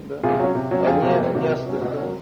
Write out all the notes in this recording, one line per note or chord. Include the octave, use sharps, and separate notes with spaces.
C3 F4 G#4
F#3 C#4
C3
F#3 C#4
F2 F4 G#4
C3 F#3 A#3
F2
C3 F#3 A#3
C3
F#3 C#4
C3 F#4
F#3 C#4 A#4 C#5